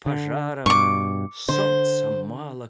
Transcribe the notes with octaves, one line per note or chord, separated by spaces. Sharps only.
D3
G2 B2 C#6 D6
D3 C5